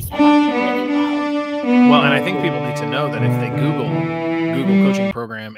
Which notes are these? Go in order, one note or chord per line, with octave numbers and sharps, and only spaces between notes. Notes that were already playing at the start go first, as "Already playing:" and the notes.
D4
B3
D4
B3
D3
B2
D3
E3
G3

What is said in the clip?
set up really well. Well, and I think people need to know that if they Google Google coaching program